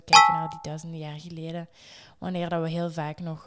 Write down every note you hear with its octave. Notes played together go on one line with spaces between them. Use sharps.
G#5 A5 C#6 E6 B6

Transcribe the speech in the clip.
kijken naar die duizenden jaar geleden, wanneer dat we heel vaak nog...